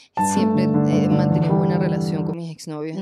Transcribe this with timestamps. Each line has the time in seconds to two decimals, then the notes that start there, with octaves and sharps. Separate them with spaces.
0.17 G2 A5
0.37 A3
0.55 D3
0.74 D3
0.92 G2
1.11 D3
1.30 E2
1.49 G3